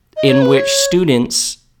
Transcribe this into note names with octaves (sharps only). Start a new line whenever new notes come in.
D#5
C#5
B4
C#5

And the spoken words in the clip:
in which students